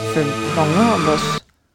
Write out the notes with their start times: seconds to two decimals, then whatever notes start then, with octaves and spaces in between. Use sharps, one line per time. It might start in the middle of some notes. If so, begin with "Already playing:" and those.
Already playing: A2 A3 D#6
0.42 G2 D3 G3 D#6
0.72 D6
1.00 D#2 D3 A3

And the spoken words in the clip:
för många av oss